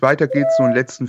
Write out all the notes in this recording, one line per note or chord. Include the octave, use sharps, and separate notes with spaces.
C5
C#5
E5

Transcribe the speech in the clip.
weitergeht. So einen letzten